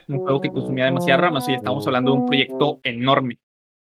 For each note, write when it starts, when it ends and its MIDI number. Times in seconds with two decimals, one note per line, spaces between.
0.12 0.49 54
0.52 0.73 35
0.86 1.27 53
1.28 1.56 59
1.61 1.91 44
2.02 2.36 59
2.47 2.68 48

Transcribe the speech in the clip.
Un juego que consumía demasiada RAM, o sea, estamos hablando de un proyecto enorme.